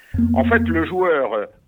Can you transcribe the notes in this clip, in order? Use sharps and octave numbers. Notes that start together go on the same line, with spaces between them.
F2 A#3 B3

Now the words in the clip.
En fait, le joueur,